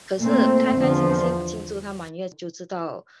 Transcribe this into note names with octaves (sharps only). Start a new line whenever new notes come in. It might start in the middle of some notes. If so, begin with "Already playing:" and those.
A#2 A3 C4
E2 D3 F3